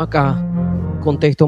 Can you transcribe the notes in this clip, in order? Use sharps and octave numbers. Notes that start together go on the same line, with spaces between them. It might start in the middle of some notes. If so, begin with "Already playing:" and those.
Already playing: A1 A2
F3
F1 F2 C3 F3
D#3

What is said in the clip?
acá, contexto